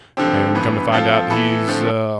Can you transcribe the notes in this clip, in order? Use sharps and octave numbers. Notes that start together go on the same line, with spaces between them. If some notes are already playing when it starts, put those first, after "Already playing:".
D3 F3 C4 G4
G2 E3 B3
F3 C4 F4 A4
E3 B3 E4 A4
D3 F3 A3 C4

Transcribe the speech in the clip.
And come to find out, he's uh,